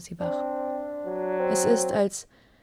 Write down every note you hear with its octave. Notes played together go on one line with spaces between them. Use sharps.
C4 D4
F#3
C4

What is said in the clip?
sie wach. Es ist, als